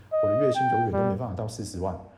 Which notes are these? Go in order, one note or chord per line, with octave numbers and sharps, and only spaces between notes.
D#5
G5
G3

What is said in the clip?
我的月薪永远都没办法到四十万